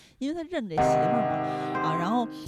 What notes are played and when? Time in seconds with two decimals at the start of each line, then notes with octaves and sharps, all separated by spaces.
0.78 G#1 C3 D#3 F#5
1.75 C5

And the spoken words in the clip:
因为他认这媳妇儿嘛，啊，然后